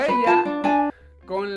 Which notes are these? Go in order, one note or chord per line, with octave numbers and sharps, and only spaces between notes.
B4
F4 A5
D4
D4 G#5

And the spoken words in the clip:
ella, con,